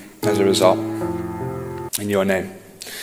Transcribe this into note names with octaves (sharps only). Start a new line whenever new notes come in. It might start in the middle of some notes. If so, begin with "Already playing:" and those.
A2 G#4
A2
F2
C3